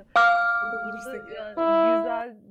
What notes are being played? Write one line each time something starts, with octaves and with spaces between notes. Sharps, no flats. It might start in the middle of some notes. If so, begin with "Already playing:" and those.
F5 D6 F6
E4